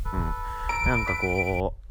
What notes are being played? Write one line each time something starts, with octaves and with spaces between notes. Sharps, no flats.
A4 B4
A#5 E6 D7
B6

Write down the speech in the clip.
うん。なんかこ